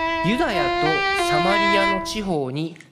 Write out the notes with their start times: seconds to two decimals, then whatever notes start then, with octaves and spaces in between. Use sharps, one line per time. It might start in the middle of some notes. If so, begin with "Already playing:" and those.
Already playing: E4
0.52 F4
0.85 G4
1.18 F4
1.51 E4